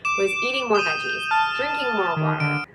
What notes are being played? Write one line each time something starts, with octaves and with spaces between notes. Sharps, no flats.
D6 E7
D#6 G6 D#7
A5 F6
D#3
D3 D7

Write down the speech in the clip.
was eating more veggies, drinking more water.